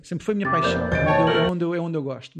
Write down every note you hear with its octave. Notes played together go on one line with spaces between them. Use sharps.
C3 D6 A6
F1 A#3 C5 D5 G6
D#2 B2 E3 C5 D#5 G6 A6 D7
C#5 G5 A5
A3 A#4 F#7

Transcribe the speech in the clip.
Sempre foi a minha paixão. É onde eu, é onde eu, é onde eu gosto.